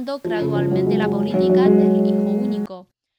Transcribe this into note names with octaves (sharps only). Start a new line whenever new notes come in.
F3
C#3
F3
F#3
G#3
G#3
F#3
F#3
G#3